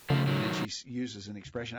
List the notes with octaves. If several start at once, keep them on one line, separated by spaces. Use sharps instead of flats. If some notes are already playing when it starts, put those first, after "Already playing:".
C#3 F3 A3
D#3 F#3